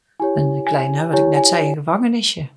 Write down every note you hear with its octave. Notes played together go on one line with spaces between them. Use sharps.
E4 G4 C#5 G#5
G#5
E4 G4 C#5 G#5
G#5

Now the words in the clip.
een klein, wat ik net zei, een gevangenisje.